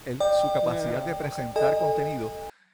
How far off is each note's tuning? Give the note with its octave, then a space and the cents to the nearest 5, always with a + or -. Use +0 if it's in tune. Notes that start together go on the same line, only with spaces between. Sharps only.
D5 +35 G5 +0
A4 +0 D#5 +0 G#5 -35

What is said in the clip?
Él, su capacidad de presentar contenido